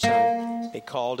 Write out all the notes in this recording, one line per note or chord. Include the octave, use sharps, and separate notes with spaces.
A#3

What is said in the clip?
son. He called